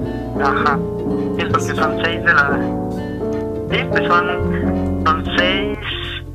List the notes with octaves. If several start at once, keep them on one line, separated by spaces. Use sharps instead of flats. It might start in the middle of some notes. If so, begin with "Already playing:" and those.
Already playing: C#2 B2 A3 E4
G#3 D4 A4
F#2 D3 G#3
F#3 A3 C#4 E4
D2 D3 F#3 B3
D3 A3 D4 A4
G#3 D4 G#4 D5
F#2 C#3 F#3
C#2 C#3 G#3 D4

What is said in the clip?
ajá. Sí, porque son seis de la. Sí, pues son, son seis.